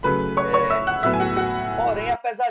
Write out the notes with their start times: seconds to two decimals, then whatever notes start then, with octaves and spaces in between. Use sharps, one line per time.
0.03 C#3 F#3 A3 B4 B5
0.37 C#5 C#6
0.53 C#5 C#6
0.70 E5 E6
0.87 F#5 F#6
1.03 A2 F#3 B3 E5 E6
1.14 G#5
1.20 F#4 F#5
1.36 F#4 F#5